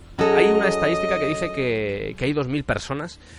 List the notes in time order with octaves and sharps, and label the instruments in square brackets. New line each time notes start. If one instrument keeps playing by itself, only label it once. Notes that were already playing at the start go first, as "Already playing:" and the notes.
[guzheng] F#3 G#4 [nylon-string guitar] C#4 A4 [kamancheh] D#5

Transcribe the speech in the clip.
Hay una estadística que dice que, que hay 2.000 personas